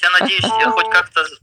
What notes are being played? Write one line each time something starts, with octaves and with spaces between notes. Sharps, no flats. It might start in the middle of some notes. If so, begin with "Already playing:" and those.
C#6
A3